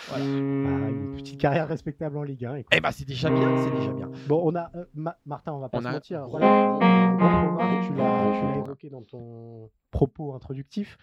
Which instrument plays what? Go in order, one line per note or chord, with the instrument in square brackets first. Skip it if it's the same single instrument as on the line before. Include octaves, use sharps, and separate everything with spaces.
[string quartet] C#3
C3 D#3
G#3 C4
F#3 A#3
F3 G#3
F#3 A#3
G#3 C4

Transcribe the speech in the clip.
Voilà. Bah, une petite carrière respectable en Ligue 1. écoute. Eh ben, c'est déjà bien, c'est déjà bien. Bon, on a Ma- Martin, on va pas On se mentir, gros, voilà. gros, on a un gros, gros, programme. tu l'as, tu l'as évoqué dans ton propos introductif.